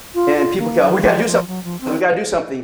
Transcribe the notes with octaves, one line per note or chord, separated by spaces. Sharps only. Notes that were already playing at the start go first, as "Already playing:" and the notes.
F4
F4
A#3
F#3
F3
F3
F#3
F3
C4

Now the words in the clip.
and people go, we gotta do something. We gotta do something.